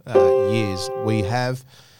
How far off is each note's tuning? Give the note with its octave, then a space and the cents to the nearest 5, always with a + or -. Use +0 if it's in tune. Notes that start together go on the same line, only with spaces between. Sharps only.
G4 -5 C5 +0